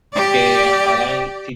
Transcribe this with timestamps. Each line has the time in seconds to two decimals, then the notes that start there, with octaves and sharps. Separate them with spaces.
0.13 G4 D5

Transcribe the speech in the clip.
que hagan, si